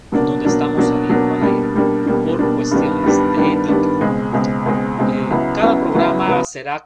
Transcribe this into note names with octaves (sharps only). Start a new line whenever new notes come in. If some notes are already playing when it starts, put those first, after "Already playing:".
B2 F#3 A#3 D4
B2 F#3 A#3 D4
B2 F#3 A#3 D4
B2 F#3 A#3 D4
B2 G3 A#3 D4
B2 G3 A#3 D4
B2 G3 A#3 D4
B2 G3 A#3 D4
G2 D#3 G3 B3 D4
G2 D#3 G3 B3 D4
G2 D#3 G3 B3 D4
G2 D#3 G3 B3 D4
C#2 B2 G#3 C4
C#2 B2 G#3 C4
C#2 B2 G#3 C4
C#2 B2 G#3 C4
C#2 C#3 F#3 B3 E4
C#2 C#3 F#3 B3 E4
C#2 C#3 F#3 B3 E4
C#3 F#3 B3 E4